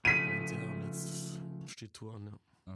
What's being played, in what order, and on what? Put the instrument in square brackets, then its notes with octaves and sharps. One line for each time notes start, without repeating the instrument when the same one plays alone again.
[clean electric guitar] C#3 F3 A3 [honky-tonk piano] B6 D#7